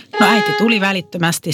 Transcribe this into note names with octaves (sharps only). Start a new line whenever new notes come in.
G#4